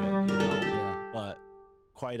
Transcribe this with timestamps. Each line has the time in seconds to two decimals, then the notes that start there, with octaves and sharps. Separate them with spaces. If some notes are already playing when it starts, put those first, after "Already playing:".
Already playing: G3
0.28 A#4
0.40 A4
0.51 A4
0.62 G4